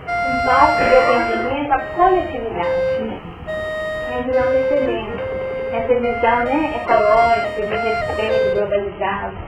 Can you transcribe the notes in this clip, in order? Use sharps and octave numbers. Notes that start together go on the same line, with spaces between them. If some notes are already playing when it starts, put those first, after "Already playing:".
F5
D#5
C5
D#5
C5
C5
F4
G4
A#4
C5
F5
D#5
F5
F5
D#5
D#5
F5
D#5
C5
C5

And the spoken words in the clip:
um palco de atendimento à coletividade. Ainda não percebemos essa visão né, ecológica, de respeito globalizado.